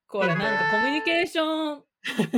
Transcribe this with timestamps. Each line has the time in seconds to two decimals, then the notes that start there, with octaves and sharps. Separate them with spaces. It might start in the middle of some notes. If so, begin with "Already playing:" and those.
0.22 B4
0.28 C#5
0.35 G#4
0.42 A4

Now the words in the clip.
これなんかコミュニケーション